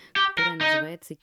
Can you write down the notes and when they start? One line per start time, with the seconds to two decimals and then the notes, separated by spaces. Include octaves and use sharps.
0.16 G4
0.38 A#4
0.61 D#4